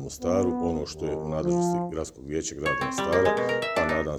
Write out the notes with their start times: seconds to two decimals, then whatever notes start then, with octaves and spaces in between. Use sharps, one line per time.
0.21 B3
0.91 D#2
1.42 F3
2.66 C#5
2.81 C4
2.98 G3
3.12 A#3
3.25 G#3
3.37 B2
3.49 A#4
3.62 E5
3.76 D4
3.89 D#4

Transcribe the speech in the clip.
Mostaru, ono što je u nadležnosti gradskog vijeća grada Mostara, pa nadam